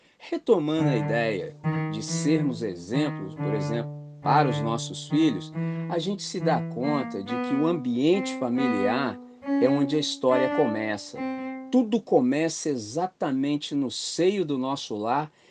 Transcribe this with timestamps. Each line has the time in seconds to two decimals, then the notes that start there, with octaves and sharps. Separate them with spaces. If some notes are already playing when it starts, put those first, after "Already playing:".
0.77 D3
1.64 D#3
2.07 E3
2.94 D#3
3.37 D3
4.23 D3
5.10 D#3
5.53 E3
6.40 E3
6.83 A#3
7.27 B3
8.13 C4
8.56 B3
9.43 C#4
10.29 D4
11.16 C4